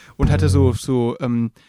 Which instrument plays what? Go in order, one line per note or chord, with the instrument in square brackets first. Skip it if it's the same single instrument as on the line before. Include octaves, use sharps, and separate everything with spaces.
[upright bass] F#2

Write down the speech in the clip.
und hatte so, so ähm,